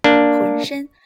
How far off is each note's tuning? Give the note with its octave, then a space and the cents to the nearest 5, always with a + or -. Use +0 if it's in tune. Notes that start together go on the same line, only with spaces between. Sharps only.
A#3 +0 D4 +0